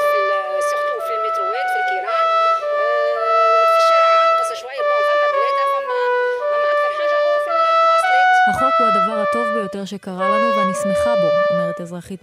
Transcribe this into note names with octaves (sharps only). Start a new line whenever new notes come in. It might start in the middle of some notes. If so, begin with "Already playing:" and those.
Already playing: D5
D5
E5
F#5
E5
D5
E5
D5
C#5
B4
D5
D5
E5
F#5
E5
D5
C#5
D5